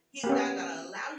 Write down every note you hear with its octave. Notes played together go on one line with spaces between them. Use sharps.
A#3 B3 C#4 G4